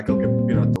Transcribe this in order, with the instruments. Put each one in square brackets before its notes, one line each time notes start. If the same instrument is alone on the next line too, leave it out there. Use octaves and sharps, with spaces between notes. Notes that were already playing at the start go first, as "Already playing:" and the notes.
[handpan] G3 C4 C5
A#2
A#3
A#2 D#3 D#4